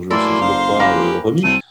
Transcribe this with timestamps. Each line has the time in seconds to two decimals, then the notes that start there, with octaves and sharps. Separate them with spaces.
0.10 A2 E3 F#3 A#3 A4 D5 C6
0.41 F#1 C5 F5 A#5
0.80 A#3 C#4 G4 B4
1.43 C2 F#3 A3 C4 D#7